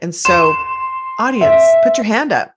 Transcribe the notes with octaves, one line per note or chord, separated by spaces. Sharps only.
C6 E7
E5